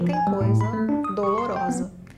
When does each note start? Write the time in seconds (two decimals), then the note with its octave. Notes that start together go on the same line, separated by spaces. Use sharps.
0.01 F3
0.13 G#5
0.27 G3
0.41 A2
0.61 B5
0.73 A3
0.89 D4
1.04 D#6
1.23 C#6
1.38 C6
1.56 G5
1.69 B3